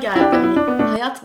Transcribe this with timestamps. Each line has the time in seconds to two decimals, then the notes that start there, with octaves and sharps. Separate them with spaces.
0.16 E4
0.20 D4 G4
0.32 B3 E4
0.44 E4
0.56 D4
0.68 B3
0.79 A3 D4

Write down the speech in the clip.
geldi. Hani hayat